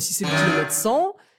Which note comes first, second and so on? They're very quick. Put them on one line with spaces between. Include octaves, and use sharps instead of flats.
D3 F#2 D#3